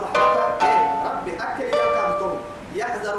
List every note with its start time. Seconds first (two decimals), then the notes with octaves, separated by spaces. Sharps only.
0.14 B4 D5 D#5 C6
0.60 C#3 A4 F#5
1.73 D5